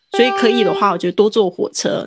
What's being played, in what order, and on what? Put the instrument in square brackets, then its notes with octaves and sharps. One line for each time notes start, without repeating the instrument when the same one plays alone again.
[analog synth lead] G4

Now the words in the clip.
所以可以的话，我就多坐火车。